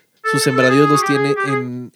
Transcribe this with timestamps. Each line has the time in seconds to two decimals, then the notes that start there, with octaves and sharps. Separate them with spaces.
0.25 A4
0.40 A4
0.54 A4
0.69 G#4
0.91 F#4
1.02 G4
1.14 G#4
1.36 G4
1.47 G#4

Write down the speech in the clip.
sus sembradíos los tiene en,